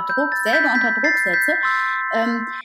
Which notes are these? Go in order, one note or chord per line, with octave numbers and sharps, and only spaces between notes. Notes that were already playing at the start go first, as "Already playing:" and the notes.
Already playing: B5 E6
G6
A6
G6 B6
G6 B6
A6 C7
G6 B6
C6 E6 G6 A6